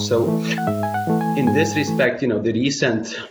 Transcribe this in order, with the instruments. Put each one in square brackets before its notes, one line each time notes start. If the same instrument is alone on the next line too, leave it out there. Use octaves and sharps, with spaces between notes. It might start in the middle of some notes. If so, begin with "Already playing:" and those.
Already playing: [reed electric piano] G#2
E3 A3
F#5
G#2 E5
G#5
F#5
E3 A3
G#5
G#2 G#5
E3 A3